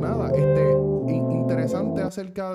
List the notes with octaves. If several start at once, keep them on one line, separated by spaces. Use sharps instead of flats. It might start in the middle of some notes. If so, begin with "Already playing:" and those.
Already playing: E2 C3 F#3 A3
D2 D3 G3 C5
B2 A3 C4
F#2 E3 A3 C4 C5